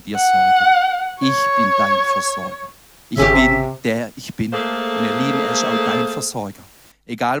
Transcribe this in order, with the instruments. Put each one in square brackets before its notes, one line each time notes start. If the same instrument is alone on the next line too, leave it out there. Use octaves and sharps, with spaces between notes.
[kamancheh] F#5
C#5
[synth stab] G#1 C#4 G4 [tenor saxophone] C#3 [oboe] E5
[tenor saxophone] C3
[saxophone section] A3 A#3 G#4 A4 C5 F5